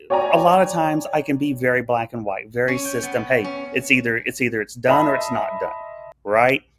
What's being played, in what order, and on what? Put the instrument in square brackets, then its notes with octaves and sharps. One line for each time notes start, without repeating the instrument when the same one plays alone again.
[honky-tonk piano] C#5 D5 G5 G#5 A#5
[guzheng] C#4
G5
B3
C#4
[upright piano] D#5 E5 A5 B5 C6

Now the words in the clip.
a lot of times I can be very black and white, very system. Hey, it's either it's either it's done or it's not done, right?